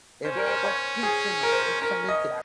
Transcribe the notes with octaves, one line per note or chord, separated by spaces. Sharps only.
C#4 C5
A#4
C5
C#5
G#4
A#4
C5
A#4
C#4 A#4
D#5